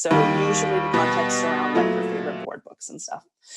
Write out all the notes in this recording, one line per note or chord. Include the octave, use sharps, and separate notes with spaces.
D#2 D#3 G3
B2 G3 B3
A#2 F#3 A3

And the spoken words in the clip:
So usually the context around like her favorite board books and stuff,